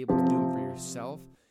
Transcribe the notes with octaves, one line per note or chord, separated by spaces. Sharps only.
C3 F3 C4 G4